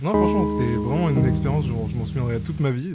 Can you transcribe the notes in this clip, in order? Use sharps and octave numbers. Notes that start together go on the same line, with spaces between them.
D#2 G#3 D#4 G#4 B5
D2 G2 D#3 G3